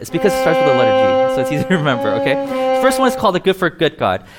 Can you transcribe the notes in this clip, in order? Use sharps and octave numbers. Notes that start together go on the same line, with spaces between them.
C4
C#4
C4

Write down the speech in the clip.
It's because it starts with the letter G. So it's easy to remember, okay? The first one is called the good for good God.